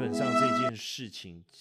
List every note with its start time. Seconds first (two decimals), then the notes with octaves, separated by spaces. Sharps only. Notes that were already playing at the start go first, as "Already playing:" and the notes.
Already playing: G#3 B3 E4
0.10 E5